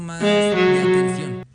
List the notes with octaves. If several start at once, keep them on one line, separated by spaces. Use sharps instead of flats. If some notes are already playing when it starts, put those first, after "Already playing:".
G#3
F#3